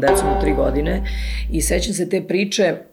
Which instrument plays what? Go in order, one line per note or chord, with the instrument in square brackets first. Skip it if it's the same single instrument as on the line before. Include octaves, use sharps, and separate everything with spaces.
[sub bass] A1 [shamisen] G3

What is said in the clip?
decom do tri godine i sećam se te priče,